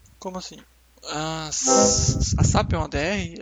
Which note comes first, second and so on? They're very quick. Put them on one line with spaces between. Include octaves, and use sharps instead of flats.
C4 C3 E3 G#3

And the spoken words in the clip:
Como assim? A SAP é uma ADR?